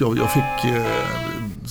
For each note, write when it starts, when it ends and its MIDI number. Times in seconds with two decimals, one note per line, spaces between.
0.17 0.76 60
0.17 0.76 74
0.17 1.05 80
0.83 1.40 64